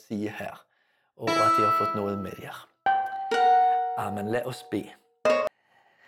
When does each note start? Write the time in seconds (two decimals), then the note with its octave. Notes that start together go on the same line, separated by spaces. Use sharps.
1.27 E4
2.86 G5
3.31 A#4 F#5
5.25 C5 C#5 D#5